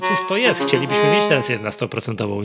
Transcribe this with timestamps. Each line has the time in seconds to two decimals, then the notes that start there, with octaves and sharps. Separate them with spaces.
0.02 F#3
0.45 F3
0.60 C#3
0.74 F3
0.88 G#3